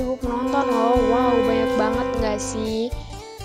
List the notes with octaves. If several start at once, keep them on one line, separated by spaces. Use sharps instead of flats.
C4 B4